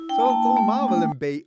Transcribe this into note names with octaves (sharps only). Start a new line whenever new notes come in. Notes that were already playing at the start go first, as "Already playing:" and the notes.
Already playing: E4
D4 G5
A5
A#3 G5
A#3
A3
A3
D4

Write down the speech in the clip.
Ze hadden het allemaal wel een beetje...